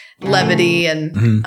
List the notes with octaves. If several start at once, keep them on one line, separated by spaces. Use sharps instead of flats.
C#3 F#3
A#2 A3 F5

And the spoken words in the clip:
levity and Mhm.